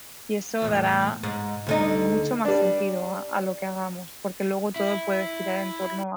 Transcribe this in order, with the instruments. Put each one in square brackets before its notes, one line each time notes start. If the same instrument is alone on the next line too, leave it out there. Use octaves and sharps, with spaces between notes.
[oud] E2 A2
G#2
D2 D3 D#4
[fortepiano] G3 D4
[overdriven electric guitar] E4